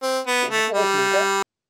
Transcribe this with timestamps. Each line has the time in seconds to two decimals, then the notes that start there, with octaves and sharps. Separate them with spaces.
0.03 C4
0.27 B3
0.50 A3
0.74 G3